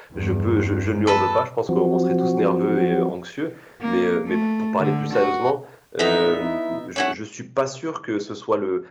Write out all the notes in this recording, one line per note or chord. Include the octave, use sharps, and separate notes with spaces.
E2 G2
A4 B4 E6
F3 F#3 C4 F#4
A#3
A3
D3
F#4
E3 B3 D#4 E5
A#2
E4
A3 C#4 E4 F#5